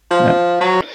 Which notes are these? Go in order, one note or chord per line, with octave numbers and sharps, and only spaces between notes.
F3
F#3